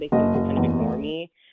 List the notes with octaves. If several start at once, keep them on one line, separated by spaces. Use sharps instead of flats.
F#1 D#5
F#1
E2
A3